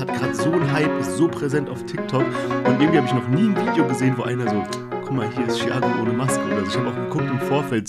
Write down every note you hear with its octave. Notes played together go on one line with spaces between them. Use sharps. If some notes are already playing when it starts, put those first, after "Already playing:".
Already playing: F#3
B3 B4
A#2
C#4 C#5
F#3 C#4 C#5
D#4 D#5
C#3
C#4 C#5
F#3 C#4 C#5
F#3
A#2
F#3
A#2
G#3
B2 E4 E5
C#4 C#5
B2
C#4 C#5
G#3 B3 B4
G#4
G#3
F#4
B2
B2
F#3 G#4
A#3 A#4
F#3 A#3 A#4
G#4
B2
B2
G#3 F#4
B2
F#3 G#4
G#4
B2
G#4
A#2 G#4
A#3 A#4
A#2 C#4 C#5
C#4 C#5
F#3 B3 B4
B2
G#3 C#4 C#5
G#3
B2
F#3
C#3
F#3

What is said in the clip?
hat gerade so ein Hype, ist so präsent auf TikTok und irgendwie habe ich noch nie ein Video gesehen, wo einer so guck mal, hier ist Chiago ohne Maske oder so. Ich habe auch geguckt im Vorfeld,